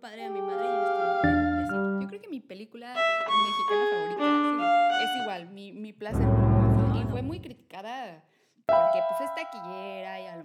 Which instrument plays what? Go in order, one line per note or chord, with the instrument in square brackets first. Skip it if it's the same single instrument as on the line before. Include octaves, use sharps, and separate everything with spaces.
[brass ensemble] G4 G#4 G5
[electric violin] F5
[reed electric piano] E2 D4 A6
[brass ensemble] G3 [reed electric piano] F6
[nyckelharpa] E5
C#6
G#4
D4
F5
F#5
[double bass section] C2 F#2 A2
[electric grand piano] E5 F5 G5 B5